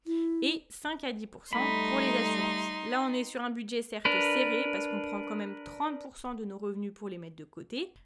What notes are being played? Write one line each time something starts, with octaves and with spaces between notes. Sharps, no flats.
E4
G3 A3 D#4 B5 C6
D4 A#4 B4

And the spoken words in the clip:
et 5 à 10% pour les assurances. Là, on est sur un budget certes serré parce qu'on prend quand même 30% de nos revenus pour les mettre de côté.